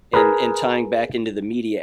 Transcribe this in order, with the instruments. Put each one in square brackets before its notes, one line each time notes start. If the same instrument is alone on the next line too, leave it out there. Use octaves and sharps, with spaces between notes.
[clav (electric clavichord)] G#4 A#4 B4